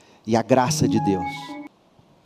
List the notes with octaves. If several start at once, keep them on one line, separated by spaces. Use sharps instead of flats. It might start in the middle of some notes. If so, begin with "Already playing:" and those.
D#3
C#4
G#5
G#5
C#7
B5
D4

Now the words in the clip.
e a graça de Deus.